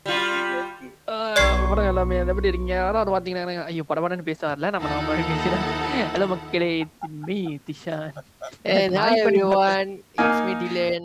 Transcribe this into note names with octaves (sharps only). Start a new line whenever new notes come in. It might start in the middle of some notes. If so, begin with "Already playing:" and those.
G3 F4
B1 D5 C6 C#6 G#6 C7
D#2 F3 D#4 E4 A4 F#5
A#3 D#4 F5 G#5